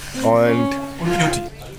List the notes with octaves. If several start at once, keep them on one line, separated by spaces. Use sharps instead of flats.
C4
C#4
F4